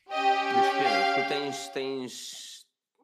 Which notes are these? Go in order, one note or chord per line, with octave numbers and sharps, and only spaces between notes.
C#4 G4 D#5
F5